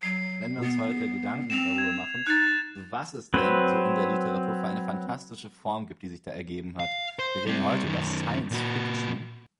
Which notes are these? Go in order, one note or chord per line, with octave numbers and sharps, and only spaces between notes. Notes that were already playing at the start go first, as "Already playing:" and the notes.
F#3 C7
B3
C4 E7 F7
G#6
D#4 F#6 A6
F#3 C4 B4
F5
C5
G3 C4
F#2 D#3
A#2 F#4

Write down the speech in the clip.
Wenn wir uns Oh heute. Gedanken darüber machen, was es denn so in der Literatur für eine fantastische Form gibt, die sich da ergeben hat. Wir reden heute über Science Fiction.